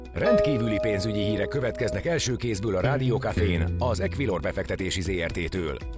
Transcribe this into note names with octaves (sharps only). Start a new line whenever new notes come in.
G#4 D#5
C3
F2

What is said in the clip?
Rendkívüli pénzügyi hírek következnek első kézből a Rádiókafén az Equilor befektetési ZRT-től.